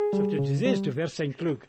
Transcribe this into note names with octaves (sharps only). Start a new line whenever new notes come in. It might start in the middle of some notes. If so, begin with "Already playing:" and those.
Already playing: G#4
G3
C#3
G3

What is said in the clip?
Sagt er, du siehst, du wirst sein klug.